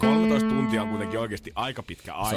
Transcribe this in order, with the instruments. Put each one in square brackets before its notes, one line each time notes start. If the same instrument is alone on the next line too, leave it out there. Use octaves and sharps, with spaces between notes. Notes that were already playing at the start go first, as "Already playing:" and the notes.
[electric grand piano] A3